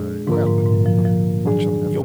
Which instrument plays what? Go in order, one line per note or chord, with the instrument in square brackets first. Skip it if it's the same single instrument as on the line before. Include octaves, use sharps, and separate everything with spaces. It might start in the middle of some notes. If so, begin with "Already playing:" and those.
Already playing: [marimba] A#2 [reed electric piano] G#3 D4 G#4
[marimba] G#2 [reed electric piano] D3 F3 A#3 F4 A#4
[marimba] G#2
A#2
G#2
F3
F3
[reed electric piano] D#3 F#3 D4 G#4